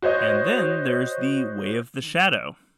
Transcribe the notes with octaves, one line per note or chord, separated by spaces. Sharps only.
F#4 C5 C#5 D#5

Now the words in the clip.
And then there's the Way of the Shadow.